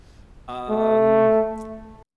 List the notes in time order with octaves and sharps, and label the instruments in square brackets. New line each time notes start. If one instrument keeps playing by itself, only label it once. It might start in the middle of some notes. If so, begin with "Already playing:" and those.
[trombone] A3